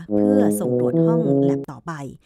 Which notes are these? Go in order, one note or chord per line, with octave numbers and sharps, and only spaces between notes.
G#2
B2
E3
C#3